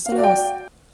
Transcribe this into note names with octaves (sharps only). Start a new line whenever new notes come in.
F5
F#4
D5
G5